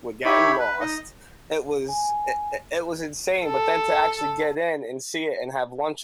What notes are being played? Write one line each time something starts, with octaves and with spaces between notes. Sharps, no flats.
D#4 E4 G4 C#5 B5
B4
D#4 D#5
G#5
A4